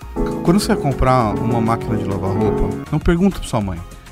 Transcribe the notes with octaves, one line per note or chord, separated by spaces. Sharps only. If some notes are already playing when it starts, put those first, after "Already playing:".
E2 C#3 E3 A3
C#2 C#3 F#3
F#1 F#2 C#3 A3
A3
F#3
E1 E2 E3
F#3
A3
C#2 C#3 F#3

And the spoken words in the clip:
"C- quando você vai comprar uma máquina de lavar roupa, não pergunta pra sua mãe.